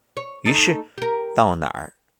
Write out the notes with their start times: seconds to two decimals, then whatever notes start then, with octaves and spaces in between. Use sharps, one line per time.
0.17 C#5
0.46 A3 D#4 A4
0.98 G4 A#4